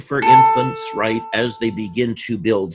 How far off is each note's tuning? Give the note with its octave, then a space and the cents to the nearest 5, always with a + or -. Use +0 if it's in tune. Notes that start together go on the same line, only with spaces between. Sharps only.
A4 +15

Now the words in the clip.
for infants, right, as they begin to build